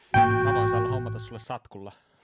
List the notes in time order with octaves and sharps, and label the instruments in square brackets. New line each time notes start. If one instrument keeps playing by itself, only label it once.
[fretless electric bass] A1 G#2 A#3 [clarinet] F#4 [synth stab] G5